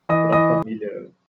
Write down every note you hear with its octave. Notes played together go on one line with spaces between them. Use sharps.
E3 D#5 D#6
E3 D#5 D#6